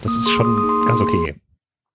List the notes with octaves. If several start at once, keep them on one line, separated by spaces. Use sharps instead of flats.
A#3 D#6
G#4 C6
A#3 D#6
D#6
D#4 G#4
C6
A#3 C6
G#4